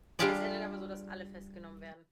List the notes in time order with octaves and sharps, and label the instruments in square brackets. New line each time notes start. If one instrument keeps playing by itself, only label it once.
[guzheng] G3 D4 F4 G4 G#4 D5